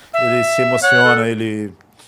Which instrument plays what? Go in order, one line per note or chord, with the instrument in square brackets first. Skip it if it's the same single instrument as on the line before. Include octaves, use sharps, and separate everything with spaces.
[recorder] E5
[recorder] C#5 [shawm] F#5
[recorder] A4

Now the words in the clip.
ele se emociona, ele.